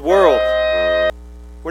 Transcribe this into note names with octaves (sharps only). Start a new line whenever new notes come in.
C4 C5 D#5
C4
F2